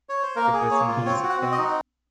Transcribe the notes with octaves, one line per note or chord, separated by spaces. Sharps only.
C#5
C5
A#3 A#4
G#4
A#3 C#5
F4
C4 C#5
F#4
F#5
C4
D#5
D#4